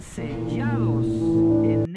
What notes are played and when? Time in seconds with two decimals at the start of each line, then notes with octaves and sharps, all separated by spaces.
0.17 A#2 A3
0.32 E3
0.47 D4
0.61 A2
0.76 A2
0.91 A2
1.06 A2
1.21 E3
1.34 A2 E3
1.50 D4
1.65 A3